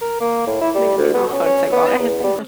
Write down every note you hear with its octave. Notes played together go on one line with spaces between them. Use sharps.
A#4
A#3
A2
E4
G3
D2
B3
C#4
C#4
B3
E2
G3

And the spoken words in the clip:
det, det är det Ja, oförutsägbara helt Och enkelt.